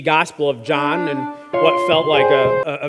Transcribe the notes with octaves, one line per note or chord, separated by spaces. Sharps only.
D4
F4 C#5 C6
G#4 C5 D5 G5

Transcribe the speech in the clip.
Gospel of John and what felt like a, a